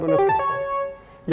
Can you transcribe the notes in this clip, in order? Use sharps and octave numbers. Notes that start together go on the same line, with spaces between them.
C#5
G4
A5
C#5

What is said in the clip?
de nuestros jóvenes. Y